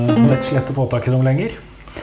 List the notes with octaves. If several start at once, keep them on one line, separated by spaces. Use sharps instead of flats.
D#4
A#3
D3
C4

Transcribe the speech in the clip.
det er ikke så lett å få tak i dem lenger.